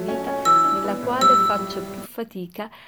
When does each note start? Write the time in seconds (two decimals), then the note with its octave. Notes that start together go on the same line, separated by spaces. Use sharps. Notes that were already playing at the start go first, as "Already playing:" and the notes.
Already playing: F#3 A3
0.08 C#4
0.27 C#4
0.45 E3 E6
0.64 D4
0.84 B3
1.03 A2
1.21 G3 E6
1.41 G3
1.59 G3
1.78 G3